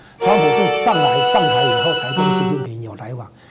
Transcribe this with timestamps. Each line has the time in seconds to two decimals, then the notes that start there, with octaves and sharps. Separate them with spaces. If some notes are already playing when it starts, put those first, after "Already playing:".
0.21 F#4 A4 A#4 D5
0.92 B4 F#5 E6 F#6
2.17 F#3 G4